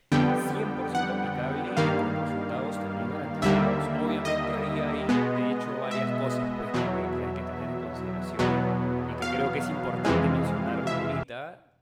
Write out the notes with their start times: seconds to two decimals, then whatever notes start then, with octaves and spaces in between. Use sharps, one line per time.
0.12 F2 D3 G3 B3 G5
0.95 F#5
1.77 G2 D#3 G3 A#3 F5
3.42 D#2 D3 G3 A#3 E5
4.25 D#5
5.09 B2 G#3 B3
5.91 E5
6.74 E2 B2 F#3
8.39 E2 B2 F#3 B3
9.22 F5
10.05 F2 C3 E3 G#3
10.87 E5